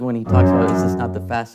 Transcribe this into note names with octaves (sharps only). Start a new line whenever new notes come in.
F#2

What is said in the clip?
when He talks about, it's just not the fast